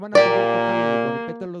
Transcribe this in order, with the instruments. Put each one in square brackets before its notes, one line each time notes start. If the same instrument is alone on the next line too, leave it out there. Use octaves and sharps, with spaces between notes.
[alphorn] A#2 [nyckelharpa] A#3 [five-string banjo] G4 D5